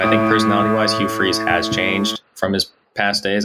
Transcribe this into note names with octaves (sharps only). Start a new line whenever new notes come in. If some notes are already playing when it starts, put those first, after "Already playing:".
A2 D#6 D7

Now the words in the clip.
I think personality-wise, Hugh Freeze has changed from his past days.